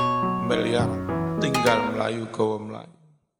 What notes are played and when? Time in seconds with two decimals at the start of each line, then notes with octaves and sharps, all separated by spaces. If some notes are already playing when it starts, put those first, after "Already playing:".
Already playing: B2 C#5
0.23 F#3
0.51 D#4
0.79 F#2
1.09 E3
1.38 G#3
1.54 G#4
1.66 B3 A#4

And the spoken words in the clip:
Miliaran tinggal Melayu gawa Melayu.